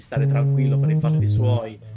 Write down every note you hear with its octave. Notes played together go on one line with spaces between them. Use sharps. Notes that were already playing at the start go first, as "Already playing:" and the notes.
C#3
D#3
D#3
G#2
A2